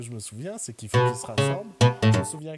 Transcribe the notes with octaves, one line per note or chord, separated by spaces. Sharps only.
B2
C#3
B2
A2
F#2